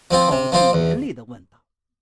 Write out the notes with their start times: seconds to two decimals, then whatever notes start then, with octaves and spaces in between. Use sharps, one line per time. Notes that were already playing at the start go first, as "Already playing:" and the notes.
0.11 F3 C4 F4
0.31 C3
0.52 F3 C4 F4
0.73 E2